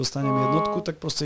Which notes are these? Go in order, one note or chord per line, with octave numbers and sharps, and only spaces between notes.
G#3 C#6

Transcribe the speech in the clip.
dostanem jednotku, tak proste